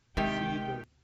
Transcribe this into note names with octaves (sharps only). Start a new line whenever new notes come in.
C3 D#3 G#3 G4 G5